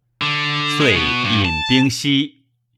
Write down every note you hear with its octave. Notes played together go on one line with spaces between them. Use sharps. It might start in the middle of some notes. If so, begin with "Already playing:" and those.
D3
G#3
B2 B3
G2
A5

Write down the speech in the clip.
遂引兵西，